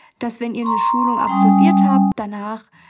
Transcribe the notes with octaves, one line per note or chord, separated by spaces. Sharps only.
A#5 C6 C#6
G3 C#4 G5 G#5 D#6